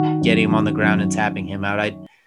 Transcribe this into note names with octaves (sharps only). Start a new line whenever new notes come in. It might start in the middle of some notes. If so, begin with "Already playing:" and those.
Already playing: D#3 F#4
F#2
D#3
F#2